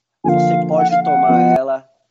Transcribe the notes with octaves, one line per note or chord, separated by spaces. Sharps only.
D3 F3 A#3 F4 F5 G#5
F#5
F5
F#5
F3 B3 F4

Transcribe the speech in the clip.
você pode tomar ela